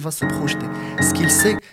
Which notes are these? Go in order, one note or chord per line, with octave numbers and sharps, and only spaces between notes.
F#1 F#2 D#3 A#6
A#6
F#1 F#2 D#3 A#6
A#6
A6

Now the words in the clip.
va se projeter. Ce qu'il sait,